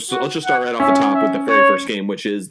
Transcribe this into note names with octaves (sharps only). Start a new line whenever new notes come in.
F#4
F#5
C#4 E5
E5
C#5